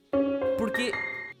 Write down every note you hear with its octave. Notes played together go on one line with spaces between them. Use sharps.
C#4
C5
A#6
C7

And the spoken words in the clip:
porque